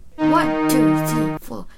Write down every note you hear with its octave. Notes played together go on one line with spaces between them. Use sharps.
D#3 D#4